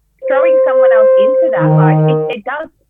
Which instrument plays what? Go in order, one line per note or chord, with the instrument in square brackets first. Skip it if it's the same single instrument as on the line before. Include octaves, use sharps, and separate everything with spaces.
[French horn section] C5
D#3